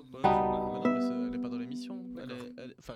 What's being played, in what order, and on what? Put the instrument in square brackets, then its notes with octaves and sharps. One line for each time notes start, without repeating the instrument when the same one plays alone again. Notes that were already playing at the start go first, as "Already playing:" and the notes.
[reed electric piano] C#2 F#4 A5 [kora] G3 B3 D#4
[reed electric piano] B3 [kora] E5